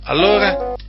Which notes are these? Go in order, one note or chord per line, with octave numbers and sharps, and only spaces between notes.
F4
C#4
C4
C#4
B3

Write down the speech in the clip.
Allora